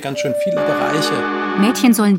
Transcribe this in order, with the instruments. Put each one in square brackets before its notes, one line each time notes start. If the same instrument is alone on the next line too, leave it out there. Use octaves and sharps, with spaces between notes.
[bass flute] D5
[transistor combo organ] G#3 D4 F#4
[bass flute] A#4
G3